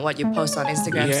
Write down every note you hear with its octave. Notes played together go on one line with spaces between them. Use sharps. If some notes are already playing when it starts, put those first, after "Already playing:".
A3
D5
C#5
G#5
G#3
F#6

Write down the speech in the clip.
what you post on Instagram, Yeah.